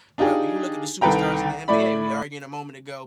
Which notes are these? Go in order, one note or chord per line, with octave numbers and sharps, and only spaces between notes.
D4 D#4 F4 G4 G#4
C2 D#3 A4 B4 G5 A#5
A2 A3 D5 B5